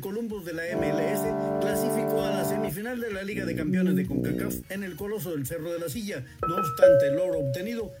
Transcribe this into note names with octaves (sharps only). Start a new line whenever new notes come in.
D3 G3 A3
B1
F#3
B1
A#4
A#4
C#5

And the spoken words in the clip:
Columbus de la MLS, clasificó a la semifinal de la Liga de Campeones de CONCACAF en el Coloso del Cerro de la Silla. No obstante, ante el logro obtenido,